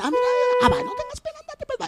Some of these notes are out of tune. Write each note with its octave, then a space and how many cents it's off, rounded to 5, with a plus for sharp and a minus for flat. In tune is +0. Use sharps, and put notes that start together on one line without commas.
B4 +5